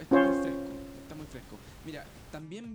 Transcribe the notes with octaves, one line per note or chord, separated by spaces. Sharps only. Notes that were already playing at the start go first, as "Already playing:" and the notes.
C#4 F4 C5 C#5